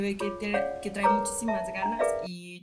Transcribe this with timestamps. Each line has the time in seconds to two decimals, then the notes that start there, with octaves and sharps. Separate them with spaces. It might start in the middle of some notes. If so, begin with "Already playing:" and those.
0.20 F4 G#4 C#5 D6
0.54 C#4 G#4 C#5 D5 F5 F#5
1.03 G#4 A#4 B4 C#5 A#5 D6
1.48 E5 A5
1.82 D4 A#5
1.99 G#4 A#4 B4 D5 E5 F5